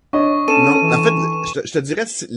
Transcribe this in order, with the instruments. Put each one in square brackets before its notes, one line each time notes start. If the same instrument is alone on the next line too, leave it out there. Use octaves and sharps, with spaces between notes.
[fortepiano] D4 C#5 D#5 [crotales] C#6
[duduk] C#4 [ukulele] A4 [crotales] D#7 E7
[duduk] E3